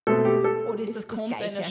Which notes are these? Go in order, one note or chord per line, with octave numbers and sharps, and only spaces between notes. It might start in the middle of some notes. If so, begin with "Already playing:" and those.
B2 A3 C4 A4
G4
A4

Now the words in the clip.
Oder ist es das das kommt einer Gleiche?